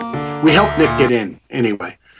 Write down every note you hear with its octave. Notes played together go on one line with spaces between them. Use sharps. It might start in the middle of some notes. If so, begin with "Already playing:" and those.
Already playing: A#3
D3
D2
A#2